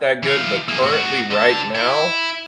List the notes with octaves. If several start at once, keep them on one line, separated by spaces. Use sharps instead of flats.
E3 F5
A#3 G#4
G#2 F#4
D3 A5
E4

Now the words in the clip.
that good, but currently, right now,